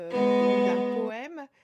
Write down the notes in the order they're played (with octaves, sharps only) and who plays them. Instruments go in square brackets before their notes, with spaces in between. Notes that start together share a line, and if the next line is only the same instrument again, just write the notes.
[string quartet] G#3 B3